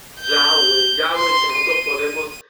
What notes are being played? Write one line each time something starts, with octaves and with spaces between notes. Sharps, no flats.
G6
C6
D#7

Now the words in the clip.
Yahweh, Yahweh que nosotros podemos